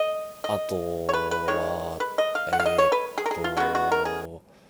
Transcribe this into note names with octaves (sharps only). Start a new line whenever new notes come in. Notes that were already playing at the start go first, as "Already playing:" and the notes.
Already playing: D#5
D#5
C#5
B4
B4
D#3 G#3 C#5
B4
D#5
F5
F#5
F5
D#5
C#5
B4
G#4
A#4
G#4
F4
C#3 G#3 B3 F#4
F#4
A#4
G#4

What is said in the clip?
あとは、えー、っと、